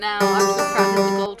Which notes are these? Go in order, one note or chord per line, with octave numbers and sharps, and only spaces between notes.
G3
G4
D4
G3
G3